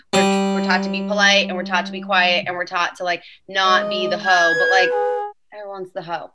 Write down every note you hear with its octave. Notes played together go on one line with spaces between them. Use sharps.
G3 D#6
G#3 D#5
G#6
B4
G#4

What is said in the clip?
We're, we're taught to be polite and we're taught to be quiet and we're taught to like not be the hoe. But like, everyone's the hoe.